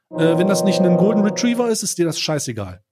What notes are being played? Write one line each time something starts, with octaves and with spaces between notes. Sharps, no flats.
B2 D#3 F3 D#4 C5 C#5